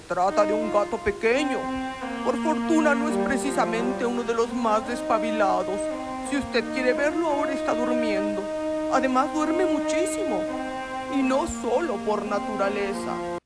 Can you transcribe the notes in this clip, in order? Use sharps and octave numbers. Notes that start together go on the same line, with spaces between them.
D#4
F4
C4
C4
A#3
G3
F3
G3
A#3
C4
D#4
D#4
C4
A#3
D#4
F4
D#4
D#4
C4
D#4
D#4
C4
A#3
A#3
C4
A#3
F3